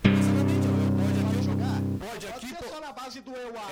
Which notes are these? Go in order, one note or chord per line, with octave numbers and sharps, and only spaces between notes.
G2 C3 G3